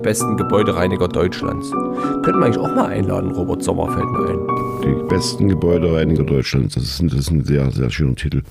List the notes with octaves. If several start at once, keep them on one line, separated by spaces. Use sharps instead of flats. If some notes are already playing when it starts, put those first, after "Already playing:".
Already playing: B2 A#3
B2 D6
E6
A#3 C#6
D6
B2 B5
A#3
C#3 C#6
F#3 B3 D6
D6
C#3 E6
E6
F#3 B3 D6
C#3 E6
F#3 B3
C#3
F#3 B3
B2 D6
C#6
G3 A#3 D6
B2 C#6
G3 A#3
B2 B5
G3 A#3
B2 C#5
G3 A#3